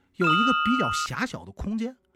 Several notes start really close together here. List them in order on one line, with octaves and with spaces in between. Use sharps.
F6 E7 D#6 F#7